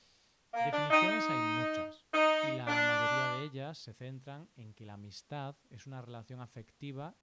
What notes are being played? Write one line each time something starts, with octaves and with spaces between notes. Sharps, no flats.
A#3
D4
D#4
D#4
D#4
D4